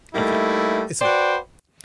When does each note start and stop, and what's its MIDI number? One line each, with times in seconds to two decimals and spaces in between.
0.14 0.83 55
0.14 0.83 57
0.14 0.83 58
0.14 0.83 63
0.14 0.83 64
1.01 1.36 66
1.01 1.36 71
1.01 1.36 72
1.01 1.36 74
1.01 1.36 79